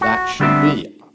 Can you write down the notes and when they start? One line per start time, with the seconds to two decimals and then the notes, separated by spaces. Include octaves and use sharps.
0.01 F#4
0.40 D3 G3 B3 C4 D4 E5